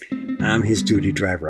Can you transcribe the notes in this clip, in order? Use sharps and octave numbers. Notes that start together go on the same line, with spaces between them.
A3 C4
C4
E2 D3 G3 B3
A3 C4
G3 B3
E2 D3 B3 D4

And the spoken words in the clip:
I'm his duty driver.